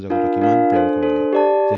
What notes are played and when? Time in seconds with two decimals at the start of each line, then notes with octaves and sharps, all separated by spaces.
0.10 D4 F4 A#4 F5
0.41 D4 F4 A#4 F5
0.72 D4 A4 C5
1.03 D4 A4 C5
1.33 G4 D5 A5